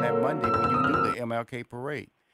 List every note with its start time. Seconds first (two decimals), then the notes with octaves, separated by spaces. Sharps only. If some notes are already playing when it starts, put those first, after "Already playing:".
Already playing: D3 F#3 A#3 E6
0.44 E6
0.54 E6
0.64 E6
0.74 D#6
0.84 F6
0.94 E6